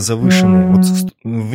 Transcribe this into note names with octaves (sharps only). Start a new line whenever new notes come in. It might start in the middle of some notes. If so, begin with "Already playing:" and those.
F#3